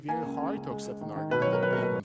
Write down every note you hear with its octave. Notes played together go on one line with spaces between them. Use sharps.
A#3 G#5
C#2
C#3
C#2
G#3
G#3
D#3
D#3
B2 B4
C#5
F#3
A#4
F#3 B4
A#4
B2 B4